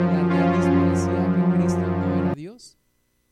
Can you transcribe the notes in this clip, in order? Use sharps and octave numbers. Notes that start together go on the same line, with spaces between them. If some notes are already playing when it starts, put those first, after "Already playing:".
Already playing: F#2 F3
C#4 F4
F#2 F3